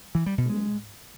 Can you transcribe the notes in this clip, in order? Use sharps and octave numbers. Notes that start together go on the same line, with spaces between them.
E3
G3
B2
G#3